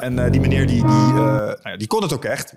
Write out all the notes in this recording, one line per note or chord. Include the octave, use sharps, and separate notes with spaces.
F#1
C3 D#4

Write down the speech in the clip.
En die meneer die, die, nou ja, die kon het ook echt.